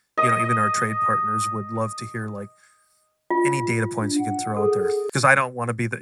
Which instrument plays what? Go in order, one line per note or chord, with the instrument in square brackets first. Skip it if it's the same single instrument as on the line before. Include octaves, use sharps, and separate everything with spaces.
[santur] D#5 D#6
[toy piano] F4
[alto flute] D4
F#5
[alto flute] G#4 [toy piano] A4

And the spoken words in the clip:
you know even our trade partners would love to hear like any data points you can throw out there because i don't want to be the